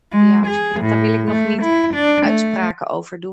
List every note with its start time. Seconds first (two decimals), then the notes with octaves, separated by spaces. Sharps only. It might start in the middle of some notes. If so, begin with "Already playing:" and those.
0.12 G#3
0.47 G#4
0.80 A2
1.31 A3
1.62 E4
1.94 D4
2.26 A3